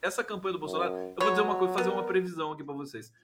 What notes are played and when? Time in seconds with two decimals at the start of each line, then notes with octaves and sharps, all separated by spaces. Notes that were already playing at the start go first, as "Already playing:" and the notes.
0.64 F#2
1.20 F#3 B3 C#5
1.78 B3 A#4